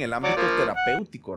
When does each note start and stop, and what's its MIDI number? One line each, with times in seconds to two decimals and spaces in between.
0.24 0.33 54
0.24 0.33 74
0.37 0.65 53
0.37 0.65 58
0.76 0.95 78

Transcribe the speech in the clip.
el ámbito terapéutico,